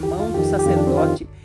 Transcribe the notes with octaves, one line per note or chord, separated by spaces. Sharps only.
F2 D#3 G4
F4
F2 D#3 G4
G4
F2 D#3 F4
D4
C4
D#3 F4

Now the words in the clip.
mão do sacerdote